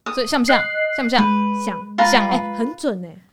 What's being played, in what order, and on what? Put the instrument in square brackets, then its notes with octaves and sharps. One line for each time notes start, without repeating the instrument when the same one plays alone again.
[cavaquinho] D#6
[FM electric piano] D#5 F#6 C7
[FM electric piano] G#3 [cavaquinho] B4
[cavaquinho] F4 B4 A#5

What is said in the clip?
所以像不像？像不像？像像哎、哦，很准哎、还